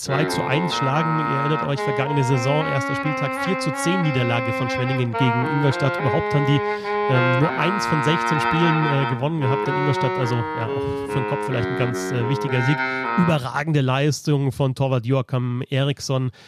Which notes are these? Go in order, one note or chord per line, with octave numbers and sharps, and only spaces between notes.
F#2
F2
F2
A#2
A#2
G#3
A#3
C4
C#4
C4
C#4
C4
C#4
C4
A#3
D#3
F3
G#3
G#3
F3
A#2
C3
A#2
G#2
F#3
F#3
D#3
C#3
G#2
F#2
F#2
G#2
C3
C3
A#2